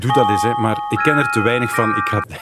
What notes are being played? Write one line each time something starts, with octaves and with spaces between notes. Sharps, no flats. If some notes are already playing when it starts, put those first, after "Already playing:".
G#5 C#6 D#6 A#6 G7
E6 F6 G#6 A#6 D#7
D6 G6 A#6 D7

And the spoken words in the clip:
Doe dat eens, hè. maar ik ken er te weinig van. Ik, ga,